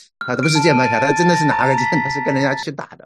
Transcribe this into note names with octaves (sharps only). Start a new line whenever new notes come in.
F6
D7
A5
D#7
A6
A5
A6
A#6
A#5
B6
B6
A6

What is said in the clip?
他他不是键盘侠，他真的是拿个剑，他是跟人家去打的。